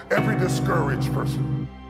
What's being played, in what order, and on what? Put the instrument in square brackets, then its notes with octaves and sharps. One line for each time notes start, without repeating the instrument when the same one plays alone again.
[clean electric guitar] C#2 C3 D#3 F#4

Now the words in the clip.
Every discouraged person,